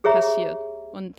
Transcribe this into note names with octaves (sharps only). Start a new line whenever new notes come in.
G4 G#4 C#5 E5 A#5